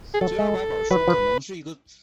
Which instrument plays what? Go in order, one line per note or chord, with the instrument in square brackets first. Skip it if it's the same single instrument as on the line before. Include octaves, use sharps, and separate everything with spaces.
[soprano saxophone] G#4
[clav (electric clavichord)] F#3 [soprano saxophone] A4
[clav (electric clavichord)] G#3
[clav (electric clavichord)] F#3 [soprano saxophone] B4
[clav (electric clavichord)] F3